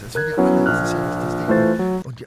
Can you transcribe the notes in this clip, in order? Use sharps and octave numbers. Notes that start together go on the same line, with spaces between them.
A#4 F#6 G#6
F#3 B3 C#4 E4
A#1 A#2 F6 F#6
E3 A3 F4 C5 A6
F#3